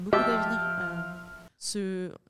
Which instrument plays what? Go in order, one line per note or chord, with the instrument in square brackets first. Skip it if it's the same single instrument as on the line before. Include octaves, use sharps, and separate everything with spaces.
[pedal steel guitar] F3 G5 A5 [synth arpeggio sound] G#3 F#4 G4 [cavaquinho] E5 [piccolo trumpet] F6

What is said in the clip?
beaucoup d'avenir. Euh, ce